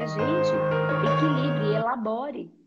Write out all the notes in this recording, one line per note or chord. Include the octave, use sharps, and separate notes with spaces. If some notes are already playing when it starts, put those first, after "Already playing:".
Already playing: D#3 D#5
G#2 C5
D#3
A#4
D#3 C#5
C#5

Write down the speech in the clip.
a gente equilibre, elabore.